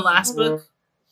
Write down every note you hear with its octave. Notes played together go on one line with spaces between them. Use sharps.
E3
G2
B3
D#3